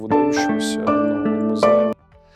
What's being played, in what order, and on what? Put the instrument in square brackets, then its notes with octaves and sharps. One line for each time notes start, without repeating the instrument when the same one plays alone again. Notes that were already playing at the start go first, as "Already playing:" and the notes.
[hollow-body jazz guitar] D4 [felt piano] A4 A5
[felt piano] G5 G6
[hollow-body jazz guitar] A3
[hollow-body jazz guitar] D4 [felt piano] D5 D6
[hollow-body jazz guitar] A3
[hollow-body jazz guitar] A3 [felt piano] D5 D6